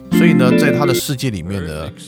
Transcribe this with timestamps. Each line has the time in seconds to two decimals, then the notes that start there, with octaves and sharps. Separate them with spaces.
0.12 F3 A3 D4 F4
0.48 B3 F4 A4 D5
0.84 F4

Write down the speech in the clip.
所以呢，在他的世界里面呢，